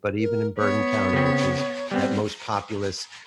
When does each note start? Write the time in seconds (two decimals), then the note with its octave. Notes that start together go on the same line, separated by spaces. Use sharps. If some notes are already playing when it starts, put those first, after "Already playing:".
0.20 A#4
0.57 B3 C#5
1.13 C#3 C4
1.91 G3 B3 C4